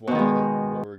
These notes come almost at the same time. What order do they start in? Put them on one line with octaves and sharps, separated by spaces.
B2 D#3 B3 G#3